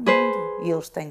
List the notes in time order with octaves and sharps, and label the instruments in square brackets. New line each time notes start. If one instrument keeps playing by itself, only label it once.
[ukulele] G#4 B4 C5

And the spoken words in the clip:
mundo e eles têm